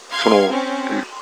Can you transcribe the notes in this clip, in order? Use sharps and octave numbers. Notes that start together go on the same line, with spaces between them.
F5 C6 G#6
C4 C#4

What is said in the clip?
その、えー